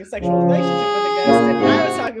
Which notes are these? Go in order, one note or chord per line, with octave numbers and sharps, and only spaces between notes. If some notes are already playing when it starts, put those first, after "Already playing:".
C#3 F3
G#4
A#2 C#3
G#2 C3 F#4